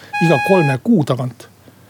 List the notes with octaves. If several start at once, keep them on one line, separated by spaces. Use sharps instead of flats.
G#5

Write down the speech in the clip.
iga kolme kuu tagant